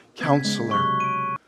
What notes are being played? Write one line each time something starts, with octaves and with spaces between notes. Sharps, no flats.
C#3 B3 G#6 B6
G#3
C3 F#3 C#6 F#6
D7 D#7